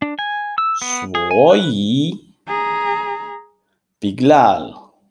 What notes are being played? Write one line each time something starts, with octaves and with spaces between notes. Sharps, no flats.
D4
G#5
E6
B3
G#4
G#5
B4
G#4 A#5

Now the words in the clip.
סוואי, בגלל